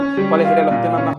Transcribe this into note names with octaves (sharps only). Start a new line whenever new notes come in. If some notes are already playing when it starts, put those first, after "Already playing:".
Already playing: C#4
G3
F4
A#2
C#4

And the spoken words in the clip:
cuáles eran los temas más